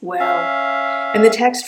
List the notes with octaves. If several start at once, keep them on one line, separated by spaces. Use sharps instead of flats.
C#4 E5 F5